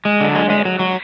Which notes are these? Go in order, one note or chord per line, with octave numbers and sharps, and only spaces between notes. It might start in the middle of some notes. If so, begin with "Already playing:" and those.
G#3
D3
G#3
G#3
F#3
F#3